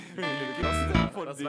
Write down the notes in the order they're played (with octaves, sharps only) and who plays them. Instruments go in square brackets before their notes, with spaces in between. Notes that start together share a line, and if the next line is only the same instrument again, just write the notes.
[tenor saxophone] D4
[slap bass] D#2 [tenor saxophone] E5
[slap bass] A1 [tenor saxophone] E4